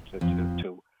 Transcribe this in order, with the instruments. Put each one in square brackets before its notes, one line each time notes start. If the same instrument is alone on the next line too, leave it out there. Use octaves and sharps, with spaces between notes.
[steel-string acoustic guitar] F2